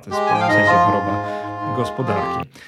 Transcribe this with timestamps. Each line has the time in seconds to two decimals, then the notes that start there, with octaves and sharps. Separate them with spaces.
0.11 G#3 G4
0.26 G#5
0.29 F3 G5
0.40 F5
0.48 G#2 D#5
0.66 F3 F4
0.86 G#2
1.05 G#2
1.23 G#3
1.41 G#2
1.59 G#2
1.78 G#3
1.97 F3
2.07 G#4
2.15 F2 G4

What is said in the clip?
to jest w pewnym sensie choroba gospodarki.